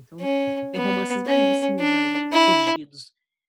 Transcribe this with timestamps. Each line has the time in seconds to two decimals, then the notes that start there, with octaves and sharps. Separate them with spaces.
0.21 C#4
0.74 B3
1.26 C#4
1.80 D4
2.32 E4